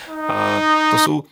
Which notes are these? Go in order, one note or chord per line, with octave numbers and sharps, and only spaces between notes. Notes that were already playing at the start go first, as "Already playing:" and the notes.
D#4